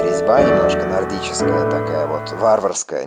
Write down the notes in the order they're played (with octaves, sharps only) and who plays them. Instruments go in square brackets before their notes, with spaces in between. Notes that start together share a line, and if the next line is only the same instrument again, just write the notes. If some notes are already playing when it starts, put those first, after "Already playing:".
Already playing: [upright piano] E3 A3 [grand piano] A4 D5 E5
[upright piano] E2 B2 F#3 A3 D4 [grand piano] D5
[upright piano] A2 A3 D4 B4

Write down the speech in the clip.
резьба, немножко нордическая, такая вот варварская